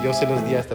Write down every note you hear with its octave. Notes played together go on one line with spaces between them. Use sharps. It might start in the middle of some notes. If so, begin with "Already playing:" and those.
Already playing: C3 G#3 E5 G#5
A2 E3 A3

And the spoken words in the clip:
Yo se los di a esta